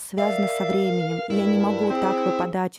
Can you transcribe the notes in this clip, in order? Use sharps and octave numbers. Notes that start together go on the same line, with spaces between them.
A#4 D5 E5 F5
G2 E4
C4 G#4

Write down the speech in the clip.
связано со временем. Я не могу так выпадать